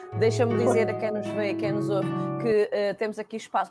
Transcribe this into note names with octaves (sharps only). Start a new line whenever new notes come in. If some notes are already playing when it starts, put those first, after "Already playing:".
Already playing: F#4 G#4
A2
G#3 F#4
G#3
A3 E4
C#3
F#3 D4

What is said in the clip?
Deixa-me dizer a quem nos vê e quem nos ouve que uh, temos aqui espaço